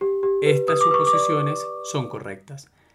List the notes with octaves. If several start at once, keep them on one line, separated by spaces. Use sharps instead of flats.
G4
G4
B4
B4 D#6
D6
B4 C#6
D6
D5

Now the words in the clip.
estas suposiciones son correctas.